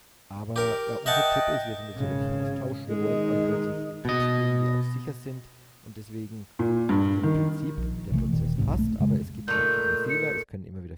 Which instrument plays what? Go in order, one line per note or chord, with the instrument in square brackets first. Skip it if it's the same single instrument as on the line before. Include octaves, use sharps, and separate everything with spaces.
[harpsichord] G4 A#4
[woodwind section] D#5 G5 [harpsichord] E5 F#5 A5
[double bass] G#1 C#3
[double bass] D#3 D#4 [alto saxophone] G#3
[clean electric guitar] B2 D#5
[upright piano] A#2
G2
D#3
[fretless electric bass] A#1
C3 E3 A3
D#1 A#2 D#3
F#1 B1 G#2 C3
A3
F2 C#3 G#3
[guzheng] A#2 A3 D#4 [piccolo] G6
[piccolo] C#7